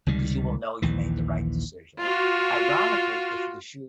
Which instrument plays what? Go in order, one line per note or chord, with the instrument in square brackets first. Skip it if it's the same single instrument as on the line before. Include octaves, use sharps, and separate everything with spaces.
[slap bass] C#2 C3 D#3 G3
A#1 D#2 E3
[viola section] F4 F#4